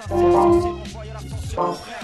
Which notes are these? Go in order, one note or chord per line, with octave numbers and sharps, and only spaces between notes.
G3 F4
F3
D#3 G3
D3 F3